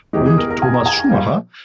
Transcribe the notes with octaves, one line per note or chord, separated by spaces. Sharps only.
E2 E3 G#3 G4
G#4
A#4
A#4
G#5
A#5
G#5
A#2 G3 A#3